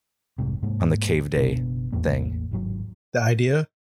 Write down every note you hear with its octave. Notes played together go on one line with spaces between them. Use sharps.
F1 C2 G#2 C3
G#2 G#3 A#3
F#1 B2 B3 D4
A1 E2 A2 A#3
G#1 G#2 F#3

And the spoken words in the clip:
on the cave day thing? the idea.